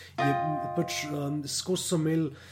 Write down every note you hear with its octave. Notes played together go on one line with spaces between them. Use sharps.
F4 D#5 G5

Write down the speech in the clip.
je pač um, skozi so imeli